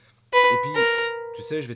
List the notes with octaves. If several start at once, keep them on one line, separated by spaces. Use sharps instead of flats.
B4
A#4